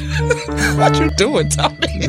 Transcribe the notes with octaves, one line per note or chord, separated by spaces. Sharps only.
A#4
D3
D3 A4